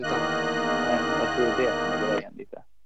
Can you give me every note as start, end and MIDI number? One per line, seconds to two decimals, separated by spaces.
0.03 2.18 40
0.03 2.18 51
0.03 2.18 58
0.03 2.18 75
0.03 2.18 90